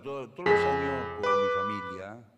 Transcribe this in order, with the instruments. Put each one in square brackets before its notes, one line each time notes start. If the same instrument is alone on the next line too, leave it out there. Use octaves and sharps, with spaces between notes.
[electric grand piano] F2 B6 [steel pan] G#4
[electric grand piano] B4 D6